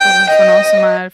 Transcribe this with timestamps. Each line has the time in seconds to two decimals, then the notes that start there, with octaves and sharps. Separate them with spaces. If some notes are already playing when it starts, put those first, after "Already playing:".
Already playing: G5
0.29 D#5